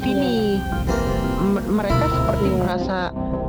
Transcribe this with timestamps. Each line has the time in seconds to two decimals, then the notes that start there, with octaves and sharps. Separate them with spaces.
0.02 G5
0.87 E3 A#3 C4 A#4
1.90 D2 B2 E4 F4 A#4